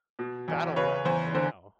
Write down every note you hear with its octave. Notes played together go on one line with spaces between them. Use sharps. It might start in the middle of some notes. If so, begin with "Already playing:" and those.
B2
E2
C#3 B4 C#5
E2 C5
D3 C5